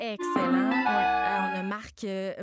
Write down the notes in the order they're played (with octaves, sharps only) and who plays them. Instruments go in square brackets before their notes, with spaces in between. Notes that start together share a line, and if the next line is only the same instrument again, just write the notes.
[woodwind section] D4 F4
[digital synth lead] C4
[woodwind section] C#4 B5 [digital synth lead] A5
[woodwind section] C2 D5 F#5 [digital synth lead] G#5
[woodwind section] G3 C#4